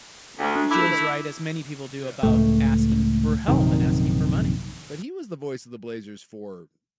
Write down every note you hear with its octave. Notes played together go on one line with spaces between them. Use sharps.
D2
D4
A3 E4 D6 E6
C#2 A2 A3
A#1 F#2 C3 D#3